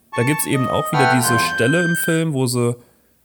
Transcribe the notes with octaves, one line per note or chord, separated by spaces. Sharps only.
A5 C#6
D#5
A3 A4 B4 F#5 G5 F6
E2 G2 F4 G6
G6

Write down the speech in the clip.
Da gibt es eben auch wieder diese Stelle im Film, wo sie